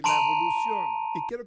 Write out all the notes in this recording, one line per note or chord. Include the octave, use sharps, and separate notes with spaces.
A5 A#5 C6 D7 D#7 F7